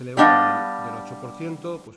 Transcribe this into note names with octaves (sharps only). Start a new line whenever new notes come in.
G3 B3 D4 D#5 F5